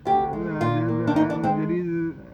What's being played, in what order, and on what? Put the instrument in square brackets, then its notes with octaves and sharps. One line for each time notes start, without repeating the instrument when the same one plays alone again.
[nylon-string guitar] D2 G4
G#3
A#2 F4
A#3
D4
D2 D#4
D4
G#3 C4